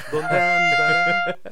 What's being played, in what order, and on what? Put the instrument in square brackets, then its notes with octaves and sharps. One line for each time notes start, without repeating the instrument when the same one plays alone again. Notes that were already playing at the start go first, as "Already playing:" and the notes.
[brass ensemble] F5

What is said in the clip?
¿Dónde andará?